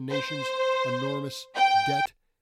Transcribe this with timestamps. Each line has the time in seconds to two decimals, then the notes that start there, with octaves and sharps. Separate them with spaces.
0.11 C5
1.55 G5